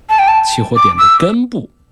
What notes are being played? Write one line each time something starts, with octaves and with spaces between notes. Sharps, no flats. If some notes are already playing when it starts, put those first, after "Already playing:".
A5
G5
A5
D6
E6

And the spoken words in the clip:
起火点的根部